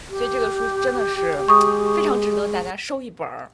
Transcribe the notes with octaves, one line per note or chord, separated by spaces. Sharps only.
G4
G#3 C#6 D#6